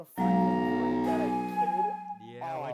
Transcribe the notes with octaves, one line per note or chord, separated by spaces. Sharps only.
B1 F#3 G#3 F5 A#5
G#5